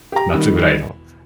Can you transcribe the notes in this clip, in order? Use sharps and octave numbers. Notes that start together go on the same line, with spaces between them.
G4 A#5
D#3 G3